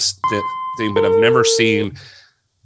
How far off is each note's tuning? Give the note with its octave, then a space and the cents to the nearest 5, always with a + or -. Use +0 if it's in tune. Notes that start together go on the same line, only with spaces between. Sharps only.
C6 -20
A#4 -40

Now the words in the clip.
st- thing, but I've never seen